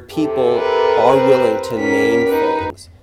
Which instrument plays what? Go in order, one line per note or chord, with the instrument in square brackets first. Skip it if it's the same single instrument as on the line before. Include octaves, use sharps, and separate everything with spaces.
[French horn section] C3 G4 A4
[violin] A#4 B4
[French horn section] C4 G4 C5
[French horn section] B2 G4 A#4 [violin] C#4 B6
[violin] D#4 B4